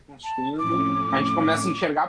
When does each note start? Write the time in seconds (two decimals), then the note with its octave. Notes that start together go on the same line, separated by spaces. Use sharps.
0.24 A5
0.59 F2 A2 C#4 D6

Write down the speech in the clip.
constituindo. Uhum. A gente começa a enxergar